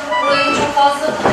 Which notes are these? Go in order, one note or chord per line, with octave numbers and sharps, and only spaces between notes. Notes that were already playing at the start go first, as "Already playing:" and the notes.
B5
D6
E6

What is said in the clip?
Burayı çok fazla